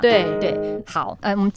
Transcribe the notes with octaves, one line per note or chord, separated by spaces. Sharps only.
G#2 D#3 G#3